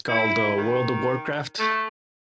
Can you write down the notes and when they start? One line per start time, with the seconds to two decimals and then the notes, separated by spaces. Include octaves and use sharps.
0.08 E4
0.58 D#3
1.59 A3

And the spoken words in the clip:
called uh, World of Warcraft.